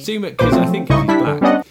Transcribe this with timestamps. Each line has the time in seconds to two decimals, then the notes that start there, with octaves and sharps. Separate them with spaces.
0.39 A#1 A#2 B4 C5 D6
0.52 F3 F#3 A3 C4
0.89 C2 C#3 D#4 E4 D#5 C#6
1.08 G3 D4 E4 B6
1.27 D3
1.41 G3 B3 C#4 D4 D#5 F#5